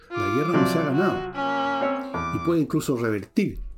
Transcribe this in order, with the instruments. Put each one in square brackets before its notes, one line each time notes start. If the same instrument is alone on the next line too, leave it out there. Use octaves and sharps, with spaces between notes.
[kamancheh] F4 D6
[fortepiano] C3 F3 F#3 [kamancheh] D5
[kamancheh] F#4
A#3 C#4
[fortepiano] C4 C#5 E6
[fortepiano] E2 [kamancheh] D6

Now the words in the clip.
la guerra no se ha ganado y puede incluso revertir